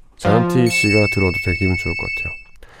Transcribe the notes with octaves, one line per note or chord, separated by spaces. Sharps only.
F3
C#7 E7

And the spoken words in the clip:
자이언티 씨가 들어도 되게 기분 좋을 것 같아요.